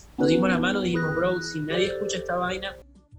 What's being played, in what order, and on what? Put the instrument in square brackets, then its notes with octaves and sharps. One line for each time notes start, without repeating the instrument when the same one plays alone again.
[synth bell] B3 C#4 D#4 F#4 B4
E3 E4 G#4 F#6 A#6
G4 A4 C5 D5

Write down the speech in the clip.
nos dimos la mano, dijimos, bro, si nadie escucha esta vaina,